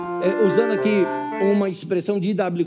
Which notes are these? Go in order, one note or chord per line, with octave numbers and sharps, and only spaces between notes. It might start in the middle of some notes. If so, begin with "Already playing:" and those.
Already playing: F3 F4
D4
G4
C3
D4
A3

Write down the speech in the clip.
eh, usando aqui uma expressão de W.